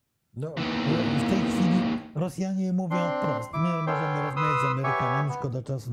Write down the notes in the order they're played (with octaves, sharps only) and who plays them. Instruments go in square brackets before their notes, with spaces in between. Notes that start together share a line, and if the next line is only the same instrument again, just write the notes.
[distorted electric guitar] D#2 E3
[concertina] C4 D4 C6
E4 D6
B3 C#4 A4 C#5 G5 C6
B4 C6 D#6 E6
B3 G4 C#5 E5 G#5 C#6
B3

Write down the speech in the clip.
No, Że w tej chwili Rosjanie mówią wprost, my możemy rozmawiać z Amerykanami, szkoda czasu